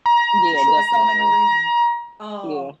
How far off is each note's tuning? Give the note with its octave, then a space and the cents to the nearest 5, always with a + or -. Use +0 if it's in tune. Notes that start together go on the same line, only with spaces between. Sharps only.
A#5 +30